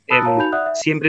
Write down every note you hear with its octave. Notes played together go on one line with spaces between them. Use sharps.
A5 B5 D#6 E6 F#6 A6
A#4 C#5 F5 A5 A#5
D#4 F#4 G#5 B5 G6 F7
D5 E5 F#5 D#6 F#6
E5